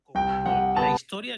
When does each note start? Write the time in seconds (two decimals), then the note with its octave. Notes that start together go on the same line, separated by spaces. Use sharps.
0.15 C2 G5
0.46 C2 F#5
0.77 B3 A5